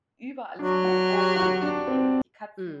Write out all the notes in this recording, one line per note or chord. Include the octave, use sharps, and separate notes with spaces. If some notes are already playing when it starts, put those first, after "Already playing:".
F#3 D4
F#4
G4
F#4
D4
C4